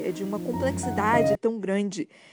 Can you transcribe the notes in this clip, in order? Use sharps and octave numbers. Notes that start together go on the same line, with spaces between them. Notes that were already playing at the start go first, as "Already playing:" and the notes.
Already playing: D#4
C4
F3
F3
F#2 A#5
G#3
D#3 F#5
G#3
C#3 D#5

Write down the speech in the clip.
É de uma complexidade tão grande.